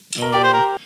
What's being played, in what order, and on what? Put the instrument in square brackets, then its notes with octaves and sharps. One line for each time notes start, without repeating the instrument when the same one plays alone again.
[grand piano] A#4
[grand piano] G4 [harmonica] D5
[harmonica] C5
A#4